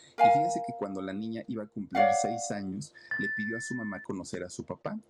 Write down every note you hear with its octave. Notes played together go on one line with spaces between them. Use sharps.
A#4 F5 G#5
C#5 D5 F5 F#5
A6